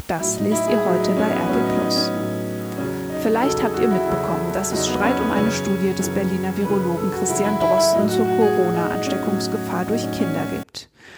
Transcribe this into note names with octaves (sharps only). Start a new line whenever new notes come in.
A2 F#3 E4
D#4
E4
G#4
A2 F#3
D#4
C#4
B3
A2 F#3 C#4
D#4
D#4
C#4
A2 F#3
E2 C#3 F#3 C#4
D#4
E2 C#3 F#3 A4
G#4
F#4
E4
E2 C#3 F#3
E2 C#3 F#3 D#4
B3
C#4
B3
F#2 C#3 E3 C#4
F#2 C#3 E3
F#2 C#3 E3 B4
B4
A4
F#4
F#2 C#3 E3 E4
E4
E4
E4
A2 F#3 D#4
F#4
F#4
G#4
A2 F#3
D#4
D#4
C#4
A2 F#3
A2 F#3 D#4
C#4
C#4
C#4